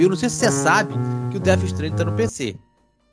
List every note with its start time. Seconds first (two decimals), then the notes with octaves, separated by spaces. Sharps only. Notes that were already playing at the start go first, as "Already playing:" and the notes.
Already playing: D#3
0.40 C#3
0.89 B2
1.38 F#2
1.87 G#2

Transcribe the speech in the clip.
E eu não sei se você sabe que o Death Stranding tá no PC.